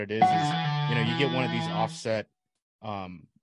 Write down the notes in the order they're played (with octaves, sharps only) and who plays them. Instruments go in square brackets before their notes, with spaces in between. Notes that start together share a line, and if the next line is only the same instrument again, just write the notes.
[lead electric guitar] F#3 [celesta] F#5
[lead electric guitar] E3
D3
E3
D3
E3